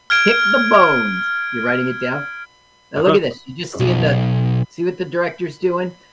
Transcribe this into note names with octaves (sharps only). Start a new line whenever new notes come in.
F6 G#6 D7
B1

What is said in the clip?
Pick the bones. You're writing it down. Now look at this. You just seeing the see what the director's doing.